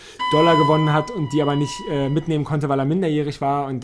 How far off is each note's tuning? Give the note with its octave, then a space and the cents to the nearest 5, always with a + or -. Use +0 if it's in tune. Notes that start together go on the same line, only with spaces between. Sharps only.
B5 +25
B5 -15